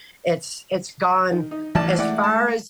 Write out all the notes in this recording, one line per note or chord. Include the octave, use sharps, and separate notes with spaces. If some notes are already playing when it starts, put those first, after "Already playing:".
D#3
D#4
A1 E3 D5 A5
G#3 A3 E4 D5 F#5
A5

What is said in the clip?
it's it's gone as far as